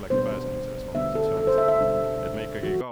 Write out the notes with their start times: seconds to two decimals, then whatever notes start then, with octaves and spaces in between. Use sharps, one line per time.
0.10 B2 G3 B3 D4 C5
0.94 D3 G3 B3 D4 E5
1.15 A4
1.37 A4
1.47 C5
1.58 E5
1.68 E5
1.79 B2 G3 D4
2.63 E3 G3 F#4